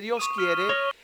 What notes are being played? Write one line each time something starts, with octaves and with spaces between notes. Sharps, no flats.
C#6 D#6 D#7
F6 B6
C#5 F6 A#6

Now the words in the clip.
Dios quiere,